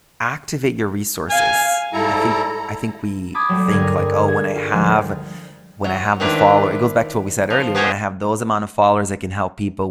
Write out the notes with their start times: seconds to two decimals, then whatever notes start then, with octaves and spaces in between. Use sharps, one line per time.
1.30 F5 G#5
1.93 G#2 G3 E4 A4 A#5
3.34 A5 B5 D6 D#6 G#6
3.49 F#3 G3 A3
3.70 G2 D3 G#4 A#4 G#6
4.28 G#6
4.55 F4
4.72 D2 F3 G3 G#3
5.84 F#3
6.20 D#3 C4 D4 E4 B4 D5
7.50 F3
7.75 B3 G4 G#4 A#4 C5 C#5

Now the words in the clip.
activate your resources. I think I think we think like, oh, when I have when I have the follower, it goes back to what we said earlier. When I have those amount of followers, I can help people.